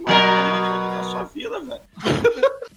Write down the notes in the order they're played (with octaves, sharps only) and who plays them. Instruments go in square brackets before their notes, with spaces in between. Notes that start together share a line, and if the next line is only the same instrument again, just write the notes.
[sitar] B2 F#3 A#4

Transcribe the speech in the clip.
Mano, toma conta da sua vida, velho.